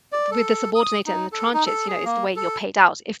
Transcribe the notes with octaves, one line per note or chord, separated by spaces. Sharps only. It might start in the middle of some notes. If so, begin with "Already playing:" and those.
D5
A4
D#6
D#4
A4
D#4
A4
G#4
A#3
A4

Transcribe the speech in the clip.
with the subordinated and the tranches, you know, is the way you're paid out if